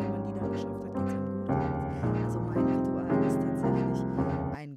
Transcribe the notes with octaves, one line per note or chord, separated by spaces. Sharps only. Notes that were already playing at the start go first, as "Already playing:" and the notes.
Already playing: G#1 G#2 G3 C#4
G1 G2 G3 A#3 C#4
G2 G3 C4
F1 D#2 C#3 G3
A#1 A#2 G#3 D#4
F2 C3 G3 C4 D#4
F2 C3 D#3 G#3 C#4
C2 C3 F3 A#3
F1 D#2 C#3